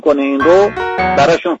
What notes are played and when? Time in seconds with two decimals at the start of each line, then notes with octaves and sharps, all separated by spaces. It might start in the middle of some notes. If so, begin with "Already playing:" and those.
0.40 B1 C#6 G6
0.76 F#4 A#4
0.98 E2 F#3 F#5 C#7